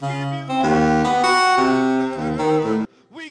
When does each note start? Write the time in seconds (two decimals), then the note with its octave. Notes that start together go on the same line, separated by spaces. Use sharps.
0.02 C#3
0.49 C4
0.63 D#2
1.04 B3
1.24 F#4
1.58 C3
2.15 D#2
2.39 D#3
2.64 A2